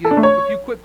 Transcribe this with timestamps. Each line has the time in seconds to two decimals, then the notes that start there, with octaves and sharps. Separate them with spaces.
0.05 A4
0.11 D4
0.17 A3
0.23 C#5